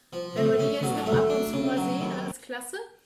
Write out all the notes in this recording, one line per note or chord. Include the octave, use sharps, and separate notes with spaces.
F3
A3
C#4
F#3
A3
D4
C#3
F#3
D#2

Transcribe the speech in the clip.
Wenn wir die jetzt noch ab und zu mal sehen, alles klasse.